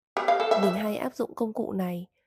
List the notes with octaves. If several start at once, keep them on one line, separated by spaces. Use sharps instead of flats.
G4
F5
A4
E5
E5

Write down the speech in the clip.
Mình hay áp dụng công cụ này,